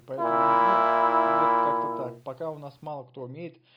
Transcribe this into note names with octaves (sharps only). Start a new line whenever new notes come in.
A#2 E4